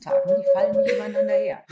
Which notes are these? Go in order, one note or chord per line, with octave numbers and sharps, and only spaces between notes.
C#5
C#5
C#5
D5
C#5
B4
C#5
C#5